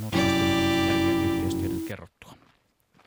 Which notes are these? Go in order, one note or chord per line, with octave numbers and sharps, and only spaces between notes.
F1 F#2 E4 G4 D5